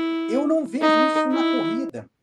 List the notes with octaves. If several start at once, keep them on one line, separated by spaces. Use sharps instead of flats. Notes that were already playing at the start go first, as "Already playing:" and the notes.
Already playing: E4
D#4
E4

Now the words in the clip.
eu não vejo isso na corrida.